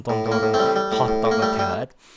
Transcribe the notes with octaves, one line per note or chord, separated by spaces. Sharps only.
A2
A2
A#3
A2
A3 C4
G3
G3
A2
A2
A2
A#3
G3 A3
G3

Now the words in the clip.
дундуур нь хот догоо тавиад